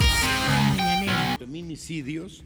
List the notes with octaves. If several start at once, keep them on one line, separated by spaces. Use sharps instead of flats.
A#4
C3
C#2
G5
B1